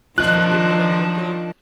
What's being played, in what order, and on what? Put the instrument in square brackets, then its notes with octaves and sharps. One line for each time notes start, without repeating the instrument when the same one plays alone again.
[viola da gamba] D#3 F3 D4 [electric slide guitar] F4 D#5 [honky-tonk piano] F#6